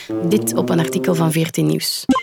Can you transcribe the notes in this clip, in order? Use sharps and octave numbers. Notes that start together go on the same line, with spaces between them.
A2
A#2
B2
C3
C3